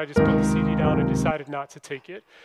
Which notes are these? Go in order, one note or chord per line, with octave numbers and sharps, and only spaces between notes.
C#2 C3 D#3 A#4
C#2 C3 D#3